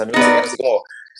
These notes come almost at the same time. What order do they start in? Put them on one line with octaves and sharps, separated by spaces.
D#4 B3 B4 D5 A#4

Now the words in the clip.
amigos se quedan así como,